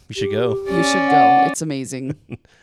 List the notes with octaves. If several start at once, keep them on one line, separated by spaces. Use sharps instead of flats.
G4
C#4 D5
F#5